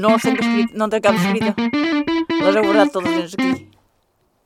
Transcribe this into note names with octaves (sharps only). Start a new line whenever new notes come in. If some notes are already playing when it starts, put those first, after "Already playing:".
A#3
C4
A#3
A3
F3
G3
A3
A#3
D4
E4
D4
E4
E4
D4
E4
D4
E4
C4